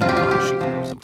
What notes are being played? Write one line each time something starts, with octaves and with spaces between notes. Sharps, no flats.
C3 F3 F4
G4
F4
G4
C3 F3